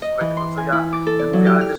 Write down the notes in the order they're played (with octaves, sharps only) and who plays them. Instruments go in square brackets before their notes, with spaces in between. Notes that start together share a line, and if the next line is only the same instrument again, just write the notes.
[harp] D#5
E3
C6
G#5
E4
D6
A4
D5
F#3
G4
F6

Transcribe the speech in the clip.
słuchać tego, co ja mówię, ale też